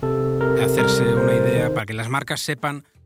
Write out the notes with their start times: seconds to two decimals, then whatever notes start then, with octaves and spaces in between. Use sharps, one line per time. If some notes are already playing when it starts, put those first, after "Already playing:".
0.03 C3 A4
0.41 C3 A#4
0.78 G3 A#4
1.17 C3 C5
1.56 D#3